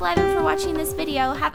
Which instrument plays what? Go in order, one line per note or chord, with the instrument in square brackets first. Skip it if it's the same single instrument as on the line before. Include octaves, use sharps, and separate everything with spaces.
[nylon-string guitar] G4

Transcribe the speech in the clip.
live and for watching this video. Have